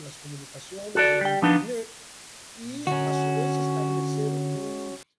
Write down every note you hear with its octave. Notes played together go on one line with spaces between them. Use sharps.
F#4 A4 D5
G3 G5
F3 B3 D4 D#4
D3 C#4 F#4